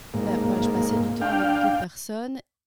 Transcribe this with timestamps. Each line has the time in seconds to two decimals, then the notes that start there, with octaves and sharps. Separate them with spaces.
0.14 G#2 A#3
1.21 D4 F5 G5